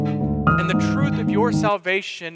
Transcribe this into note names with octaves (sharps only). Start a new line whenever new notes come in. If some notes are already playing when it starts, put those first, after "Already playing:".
Already playing: G#2 D3
D2
E3 D#6 F6
G#2
D#3
G#2
D#3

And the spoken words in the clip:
And the truth of your salvation